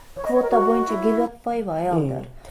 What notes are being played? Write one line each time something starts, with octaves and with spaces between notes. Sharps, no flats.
C#5
D#5
C#5
A#4
F#4
E4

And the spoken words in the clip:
Квота боюнча келип атпайбы аялдар?